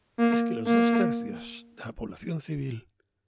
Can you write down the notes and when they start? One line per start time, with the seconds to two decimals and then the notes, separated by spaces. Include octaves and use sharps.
0.19 A#3
0.67 A#3